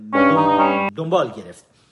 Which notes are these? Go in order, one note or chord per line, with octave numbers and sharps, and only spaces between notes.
G2 C#4
D#4
D#4
G3 C#4